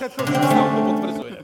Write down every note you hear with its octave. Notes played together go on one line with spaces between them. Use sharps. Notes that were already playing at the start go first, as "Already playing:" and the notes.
C3
D3
C4
C#4
A3